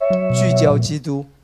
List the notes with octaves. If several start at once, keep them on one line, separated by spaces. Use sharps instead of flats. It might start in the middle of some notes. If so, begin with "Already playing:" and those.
Already playing: C#5 E5
F#3
B2
F#3
A#2